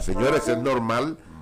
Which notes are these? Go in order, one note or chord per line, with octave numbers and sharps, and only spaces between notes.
A3 D4 A4 C5
E4